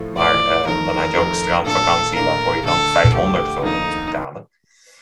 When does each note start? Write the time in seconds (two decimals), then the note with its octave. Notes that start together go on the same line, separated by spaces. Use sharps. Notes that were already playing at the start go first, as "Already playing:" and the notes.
Already playing: A2 F3 A3
0.17 A2 F3 A3 D5
0.67 F2 D#3 A3 A#4
1.16 F2 D#3 A3
1.65 A#2 A3 D4 A4
2.15 A#2 A3 D4 A#4
2.65 D2 D3 A3 A4
3.14 D2 D3 A3 G4
3.63 F2 D#3 A#3 D4 D#4